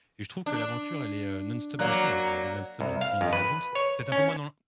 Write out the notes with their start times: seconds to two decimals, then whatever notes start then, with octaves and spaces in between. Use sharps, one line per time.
0.46 D4
1.79 F#3 A#3 D5 A#5 F#6
2.80 C2
3.01 F5
3.21 F2
3.33 B4
3.75 C#5
4.12 C#4